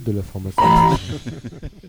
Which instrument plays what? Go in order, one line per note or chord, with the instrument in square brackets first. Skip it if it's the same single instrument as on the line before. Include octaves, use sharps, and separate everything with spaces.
[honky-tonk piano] A1 B5 [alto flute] A#5